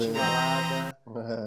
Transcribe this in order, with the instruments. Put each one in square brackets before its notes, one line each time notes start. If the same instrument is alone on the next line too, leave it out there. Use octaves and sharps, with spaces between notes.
[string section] E3 C4 [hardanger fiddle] D#5 A#5